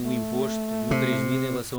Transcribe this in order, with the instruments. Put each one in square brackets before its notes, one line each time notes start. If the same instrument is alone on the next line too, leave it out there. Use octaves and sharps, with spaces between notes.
[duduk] A3
[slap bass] C3